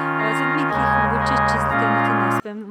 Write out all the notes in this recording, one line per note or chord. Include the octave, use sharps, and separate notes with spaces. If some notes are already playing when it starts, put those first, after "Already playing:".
Already playing: D#3 C#4 F4
F5 A#5
D#2 C#3 G#3 D#5 G#5
D#5 G#5
A#2 G#3 C#4 F4 F5 A#5